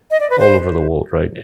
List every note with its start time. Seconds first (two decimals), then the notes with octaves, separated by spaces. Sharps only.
0.11 D#5
0.20 D5
0.30 B4
0.40 C5